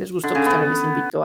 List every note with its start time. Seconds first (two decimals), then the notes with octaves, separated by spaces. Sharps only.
0.24 D3
0.35 C#3
0.46 B3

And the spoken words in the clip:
les gustó, pues también les invito